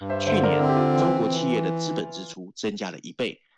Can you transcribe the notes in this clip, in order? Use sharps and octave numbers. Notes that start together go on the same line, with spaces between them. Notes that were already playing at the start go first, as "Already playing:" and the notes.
Already playing: G2
C5 E5
D3 C5 E5
A#4 D5
C4 E4
G4
F4
E3
E3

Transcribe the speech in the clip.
去年，中国企业的资本支出增加了一倍，